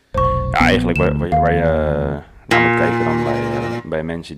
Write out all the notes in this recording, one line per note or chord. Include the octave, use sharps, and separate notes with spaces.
F1 B1 C5 C#6
A#1 B3
D2 E7
D#2 F5
A#2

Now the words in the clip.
Ja, eigenlijk waar, waar, je, waar je naar moet kijken dan bij, eh, bij mensen